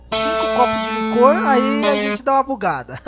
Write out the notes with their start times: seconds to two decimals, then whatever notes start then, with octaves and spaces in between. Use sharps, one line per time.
0.13 A3
1.83 G#3